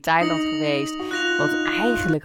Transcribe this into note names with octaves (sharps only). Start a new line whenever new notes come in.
D#4 D#6 A#6 C#7 F#7
F#4
F4 F#6 A#6 F7
D#4
F4
F4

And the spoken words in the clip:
Thailand geweest. Wat eigenlijk